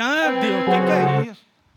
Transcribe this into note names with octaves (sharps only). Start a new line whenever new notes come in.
C4 B4 G5 G#6
C#3 F#3 F#4 G#4 A4 C5 F#5